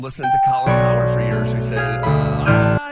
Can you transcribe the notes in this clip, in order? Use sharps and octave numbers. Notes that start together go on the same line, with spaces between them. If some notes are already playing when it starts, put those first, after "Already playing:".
G5
B1 D5 B5 C#6 A#6
A3
G#4 F5
D2 A3 B5
A1 D5 F6 G6 D#7